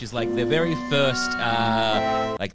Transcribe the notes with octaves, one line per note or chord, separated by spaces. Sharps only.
A3 B3 F4 D5
F#3 B3 C6
F#4 F6
A2 A3 A#5
C4 A4 E5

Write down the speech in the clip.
is like the very first, uh, like